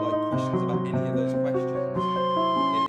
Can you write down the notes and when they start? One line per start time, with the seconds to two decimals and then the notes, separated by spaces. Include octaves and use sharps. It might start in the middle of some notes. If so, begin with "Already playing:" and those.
Already playing: A2 D#4 C6
0.12 D#4
0.32 C3
0.53 F#3
0.73 F#3
0.93 C3
1.13 C4
1.34 C4
1.54 F#4
1.75 C#5
1.96 F#3 C6
2.16 C5
2.36 E4
2.56 C#4